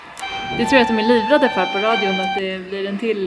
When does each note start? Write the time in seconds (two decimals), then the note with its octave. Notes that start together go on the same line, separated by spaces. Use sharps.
0.20 G5
0.62 A5
1.46 G5
1.88 G5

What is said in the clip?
Det tror jag att de är livrädda för på radion, att det blir en till